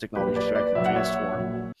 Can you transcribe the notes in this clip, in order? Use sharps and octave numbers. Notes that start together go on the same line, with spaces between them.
A#1 A#2 F#3 G4 B4
B4 D5
B4 D5
A#1 A#2 F#3 E5
F#5
C#5 E5
A#1 A#2 F#3